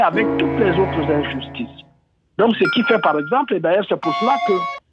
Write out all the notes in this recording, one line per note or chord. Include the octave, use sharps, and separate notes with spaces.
E2 C#3 C#4 E4 A#4
F6
F5 C#6
C#5 C#6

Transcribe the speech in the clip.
avec toutes les autres injustices. Donc, ce qui fait, par exemple, et d'ailleurs c'est pour cela que